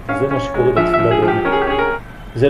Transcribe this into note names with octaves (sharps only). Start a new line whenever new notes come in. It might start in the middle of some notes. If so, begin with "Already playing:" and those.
C#4 F5
C#4
G#3
F3 E5
E5
F3
G#4
F3
G4
C#4 A#4
G#4
G4
C#4 G#4
A#4